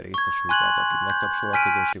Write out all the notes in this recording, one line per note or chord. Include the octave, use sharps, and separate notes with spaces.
C#6 G#6
G#5 C6 F#6 G#6 F#7
G6
G#5 F6 B6 D7 D#7